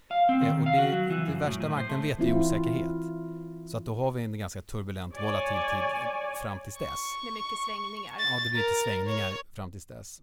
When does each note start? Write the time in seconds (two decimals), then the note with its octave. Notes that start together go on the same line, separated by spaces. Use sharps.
0.11 F5
0.29 C4
0.42 D#3
0.66 F5
0.78 F#4
0.92 F#3
1.10 E3
1.27 F#2
1.47 A2
1.60 A2
1.77 C5
1.89 A3
2.18 E3 C4 E4 F4
5.16 C#5 D5 G#5
6.79 C#6
8.19 A6
8.56 A#4
9.07 C#5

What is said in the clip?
Eh, och det, det värsta marknaden vet är ju osäkerhet. Så att då har vi en ganska turbulent, volatil tid fram tills dess. Med mycket svängningar. Ja, det blir lite svängningar fram tills dess.